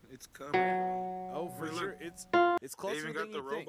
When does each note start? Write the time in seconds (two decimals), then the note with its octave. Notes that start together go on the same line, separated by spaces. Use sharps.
0.54 F#3
2.33 F4